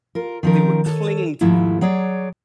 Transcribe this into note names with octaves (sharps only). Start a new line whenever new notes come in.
F4 A#4
D#3 F3 C#4 A#4
A4 C#5
D#2 G#2 F3 A3 E4
F#3 G#4 C#5 D5